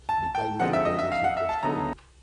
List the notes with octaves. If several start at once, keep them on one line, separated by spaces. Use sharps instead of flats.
A5
G5
D3 F3 G#3 C4 D#4 F#5
E5
D#5
E5
F5
F#5
E5
A5
D3 F#3 B3 D#4 A#5